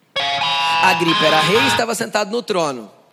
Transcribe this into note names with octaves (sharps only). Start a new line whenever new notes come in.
C#5 F5
G#5 B5
F3 G#3
A#2 G#3